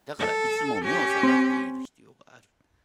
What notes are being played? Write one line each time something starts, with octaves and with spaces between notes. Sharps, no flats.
A4
C#4 G4
C4